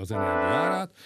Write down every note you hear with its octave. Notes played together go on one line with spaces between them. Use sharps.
C4 D4 A4 B4 E5